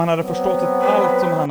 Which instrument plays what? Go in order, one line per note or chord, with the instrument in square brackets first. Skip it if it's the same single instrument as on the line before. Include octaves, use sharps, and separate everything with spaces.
[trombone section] F#3 B3 C4
[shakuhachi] B4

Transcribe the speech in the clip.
han hade förstått att allt som han